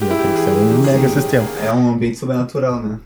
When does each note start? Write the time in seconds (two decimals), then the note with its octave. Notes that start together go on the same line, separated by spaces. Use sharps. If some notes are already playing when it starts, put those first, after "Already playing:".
0.01 G#3 G4
0.11 E4
0.19 G4
0.25 E3
0.36 G#4
0.48 G#3
0.71 D#3 G4
0.84 G#4
0.94 D#3 G4
1.17 C#4
1.40 A#3 G#4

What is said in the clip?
né? Tem que ser um mega Sim, sistema. É um ambiente sobrenatural, né?